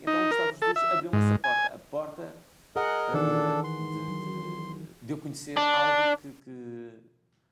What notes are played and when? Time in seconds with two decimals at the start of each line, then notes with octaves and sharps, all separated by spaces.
0.07 D#4
0.31 A#4
0.62 A4
0.76 E5
1.13 G#2
1.44 G#5
2.76 G#4 A#4 D#5 F#5
3.14 D#3 E3 D4 A4
3.64 C6
4.08 F#3
5.57 D4